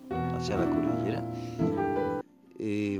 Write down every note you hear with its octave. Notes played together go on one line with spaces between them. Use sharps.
E2 B2 F#4
F#4
E4
D4
E4
A#2 E4
G2 D3 E4
G4
B4